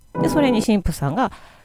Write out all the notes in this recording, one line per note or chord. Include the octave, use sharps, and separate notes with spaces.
D2 C#3 E3 G3 B4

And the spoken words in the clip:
でそれに神父さんが